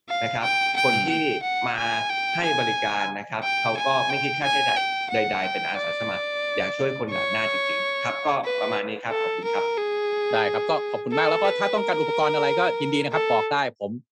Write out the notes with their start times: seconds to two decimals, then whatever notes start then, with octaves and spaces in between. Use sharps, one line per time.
0.09 F5
0.43 G5
0.76 G5
1.09 G5
1.43 F#5
1.77 G#5
2.09 G5
2.43 G#5
3.43 G5
3.77 G#5
4.10 G5
4.43 G#5
4.76 G5
5.10 F#5
5.44 G5
5.77 D5
7.11 C#5
8.44 B4
9.11 A4
9.44 A#4
9.77 G#4
11.12 A4
11.45 B4
11.78 A#4
13.12 A4